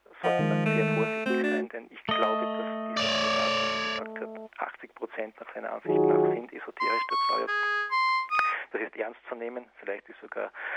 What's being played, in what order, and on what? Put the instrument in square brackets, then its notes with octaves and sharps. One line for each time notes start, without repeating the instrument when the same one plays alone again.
[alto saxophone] F3 [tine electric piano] C5 D#5 F#5
[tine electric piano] D#3 G#3
[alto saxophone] A3
[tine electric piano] A3 F#4 [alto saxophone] C4
[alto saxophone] D4
[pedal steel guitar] A3 D#5
[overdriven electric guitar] C#5 D5
[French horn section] D#3 F#3 D#4 F4 F#4 G#4
[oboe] C6
C#6
G#4
C6
D#6